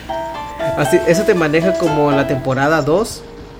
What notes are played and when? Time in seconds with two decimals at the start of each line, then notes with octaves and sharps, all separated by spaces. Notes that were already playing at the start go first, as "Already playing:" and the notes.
0.09 E4 G5 A#5
0.34 D5 A5 C6
0.59 E4 F5 A5
0.85 A4 E5 G5
1.10 E4
1.36 D5
1.62 E4
1.86 A4 F5
2.11 E4 E5 G5